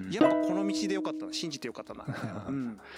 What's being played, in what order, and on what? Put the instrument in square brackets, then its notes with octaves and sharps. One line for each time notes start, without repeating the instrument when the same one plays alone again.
[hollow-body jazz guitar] D#4 B4 E5 B5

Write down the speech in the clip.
ねうん。やっぱこの道でよかったな信じてよかったな。うん、